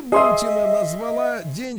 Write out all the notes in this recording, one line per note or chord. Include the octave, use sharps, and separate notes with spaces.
G#4 D#5 E5 C6 D#6